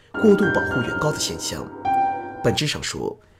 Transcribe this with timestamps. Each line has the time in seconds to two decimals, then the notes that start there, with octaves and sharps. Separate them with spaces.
0.14 G#2 G3 F6
0.43 G6
0.71 F6
1.85 G5